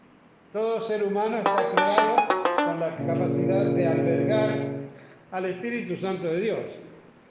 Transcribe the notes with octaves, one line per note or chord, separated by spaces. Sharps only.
G3
A#3
D4
D4
G#5
F#3
F3
D4
A#2 C#3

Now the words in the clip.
todo ser humano está creado con la capacidad de albergar al Espíritu Santo de Dios.